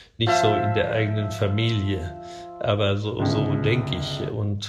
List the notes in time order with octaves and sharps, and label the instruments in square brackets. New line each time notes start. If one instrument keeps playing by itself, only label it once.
[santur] F3 E5
[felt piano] G1 C#2